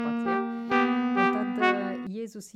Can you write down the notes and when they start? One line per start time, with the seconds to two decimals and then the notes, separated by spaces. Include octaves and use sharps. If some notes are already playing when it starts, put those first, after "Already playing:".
Already playing: A#3
0.26 G4
0.71 B3 G4
1.16 G4
1.61 F#4